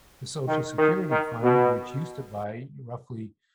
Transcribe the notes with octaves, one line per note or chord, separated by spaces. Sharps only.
D#3
D#3
D#3
B2